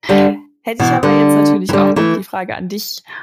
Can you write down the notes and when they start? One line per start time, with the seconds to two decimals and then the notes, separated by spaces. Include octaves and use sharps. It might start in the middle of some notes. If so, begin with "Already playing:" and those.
0.09 D3 G3
0.79 B2 E3
1.03 D3 G3
1.69 E3
1.73 D3 G3
1.96 E3 A3